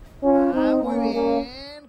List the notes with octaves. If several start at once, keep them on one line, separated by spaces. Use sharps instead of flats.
C#4 F4
C4 D#4
A#3 C#4
A#3 C#4